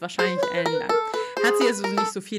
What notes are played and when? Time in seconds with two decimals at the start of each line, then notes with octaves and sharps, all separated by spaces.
0.19 G#4 C5
0.36 C#5
0.43 B4
0.55 C5
0.66 A#4
0.72 B4
0.89 A4 A#4
1.14 A4 B4
1.37 G#4 C5
1.61 B4
1.84 A#4
1.97 A4